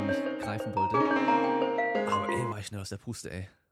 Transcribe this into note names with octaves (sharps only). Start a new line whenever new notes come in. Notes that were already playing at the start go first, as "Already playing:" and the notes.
Already playing: C4 C#4 D#4
C#5
C5
G5
C5
A#5
C#4 G#4
D#4
C#4
C#5
C4
A#3 A#5
G5
C5
F5
G#3 C5
C6
F4